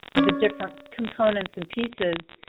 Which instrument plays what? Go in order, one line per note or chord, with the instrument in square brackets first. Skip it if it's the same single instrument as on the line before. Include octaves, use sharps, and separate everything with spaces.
[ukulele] C#4 C#5 D5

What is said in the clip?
the different components and pieces